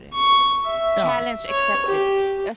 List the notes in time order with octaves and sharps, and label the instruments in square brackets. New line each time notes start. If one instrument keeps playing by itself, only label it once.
[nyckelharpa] C#6
E5
C#5
G4